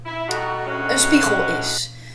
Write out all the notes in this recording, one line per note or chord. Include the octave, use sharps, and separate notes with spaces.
E4
G3 A3 D#4 F#4
D2 A2 G#3 C#4 F#4